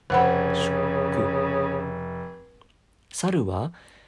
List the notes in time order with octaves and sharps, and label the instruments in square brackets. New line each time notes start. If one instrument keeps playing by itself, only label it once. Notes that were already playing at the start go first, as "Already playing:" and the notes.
[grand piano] F1 [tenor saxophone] C#3 [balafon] C5 F#5 B5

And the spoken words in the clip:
ショック。猿は